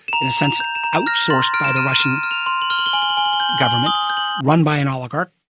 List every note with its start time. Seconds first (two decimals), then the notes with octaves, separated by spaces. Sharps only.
0.08 E7
0.13 A#5 F7
0.37 A#5 E7
0.45 F7
0.60 G6
0.75 E7
0.84 A#5
1.07 F6 A#6
1.30 C6 A6
1.54 F6 D7
1.64 E7
1.76 F6 D#7
1.93 D#7
2.00 F6 E7
2.23 F6
2.31 F7
2.46 C6
2.62 F#7
2.70 F6 G7
2.79 F#7
2.86 G7
2.93 G#5 F#7
3.02 G7
3.10 F#7
3.17 G#5 G7
3.25 F#7
3.33 G7
3.40 G6 F#7
3.49 G7
3.57 F#7
3.63 G#5 G7
3.73 F#7
3.86 D#6 G7
4.10 G6
4.17 F#7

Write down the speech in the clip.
in a sense, outsourced by the Russian government, run by an oligarch.